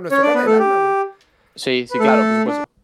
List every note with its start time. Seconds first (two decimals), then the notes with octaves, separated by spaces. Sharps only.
0.11 C#4 C#5
0.22 D4 D5
0.34 B3 B4
0.46 A3 A4
0.59 G4
1.91 B4
1.99 A3 A4
2.47 D4